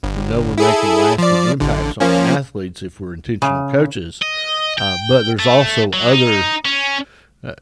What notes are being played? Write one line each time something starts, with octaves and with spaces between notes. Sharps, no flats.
G1
E4 G#4 A4
F3 D5
A1 D3
F3 A#3 C#4
C#3
D#5
G5
A3
F#3
D#4
C#4